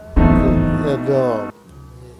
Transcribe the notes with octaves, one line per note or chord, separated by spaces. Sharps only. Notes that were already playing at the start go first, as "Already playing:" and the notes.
B2 E3 A3 C4 D#4
D#3
E3
E3